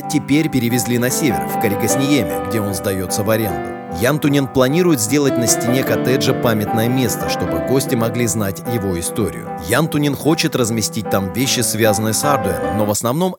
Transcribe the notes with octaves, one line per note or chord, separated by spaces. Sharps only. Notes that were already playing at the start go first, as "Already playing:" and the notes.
Already playing: D3 G3 C4
D3
G3 C4
B4
D3 A3 A4
G3 G4
G3 G4
C4
B3 B4
B2 D4 D5
G3 B3
B2
G3 B3
G4
B2 F4
G3 B3
B2
G3 B3
D3
E4
F3 B3 F4
D4 D5
D3 A3 A4
F3 B3 F4
D3 G3 G4
G3 G4
F3 B3 B4
D5
C4 C5
D3 E4 E5
F3 B3
E3
G3 B3
E3
G3 B3
E3
G3 B3
E3
G3 B3
A2
G3 C4
A2 C4 C5
B3 B4
G3 C4 D4 D5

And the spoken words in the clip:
теперь перевезли на север, в Каригасниеме, где он сдается в аренду. Янтунин планирует сделать на стене коттеджа памятное место, чтобы гости могли знать его историю. Янтунин хочет разместить там вещи, связанные с Ардуэн, но в основном